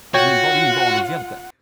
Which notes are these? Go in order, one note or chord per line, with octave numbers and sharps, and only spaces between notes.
F4 F#4 C#5 F#5 G5